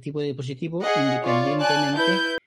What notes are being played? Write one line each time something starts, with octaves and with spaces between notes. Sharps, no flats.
G#4 D#5 F#5
F4 C#5 D5
D5 G#5 A5 F#6
E4 B4 G6